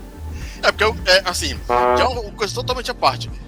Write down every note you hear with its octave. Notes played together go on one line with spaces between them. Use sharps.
B2